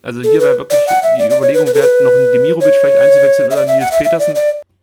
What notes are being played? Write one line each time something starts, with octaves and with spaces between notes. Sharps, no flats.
A4
B4
D5
F#5
E5
D5
D5
C#5
B4
B4
A4
B4
C#5
E5
D5
E5
F#5
E5
E5
D5
D5